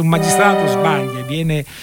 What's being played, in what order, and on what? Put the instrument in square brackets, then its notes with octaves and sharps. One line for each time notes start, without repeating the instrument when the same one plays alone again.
[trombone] G3 [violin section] D#5 F#5
[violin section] D5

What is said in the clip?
un magistrato sbaglia e viene